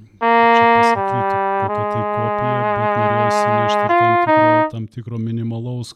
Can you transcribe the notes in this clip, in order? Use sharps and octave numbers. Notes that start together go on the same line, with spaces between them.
A#3
G3
G#3
F4
D#4